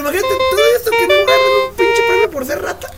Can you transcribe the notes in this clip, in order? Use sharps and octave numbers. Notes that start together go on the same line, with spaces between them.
C5
C5
D5
A#4
D5
C5
A#4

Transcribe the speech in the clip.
Imagínate todo esto que en un lugar dan un pinche premio por ser rata.